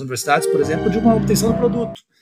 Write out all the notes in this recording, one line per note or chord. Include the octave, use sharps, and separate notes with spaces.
G4 A#4
C2 G#2 F#5 G5 G6
C#3
A1